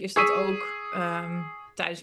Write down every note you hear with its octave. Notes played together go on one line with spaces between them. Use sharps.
G#4 C#6 E6 B6 D#7